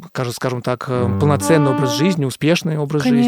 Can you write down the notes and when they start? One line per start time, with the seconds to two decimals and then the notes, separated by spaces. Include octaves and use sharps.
0.95 G2
1.43 D4